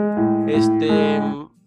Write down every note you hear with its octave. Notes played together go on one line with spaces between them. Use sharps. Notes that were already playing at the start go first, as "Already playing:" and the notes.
Already playing: G#3
A2
A2
G#3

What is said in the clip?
Este, en